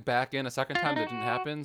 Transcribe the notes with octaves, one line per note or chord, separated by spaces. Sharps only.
F4
D4
D#4
F#4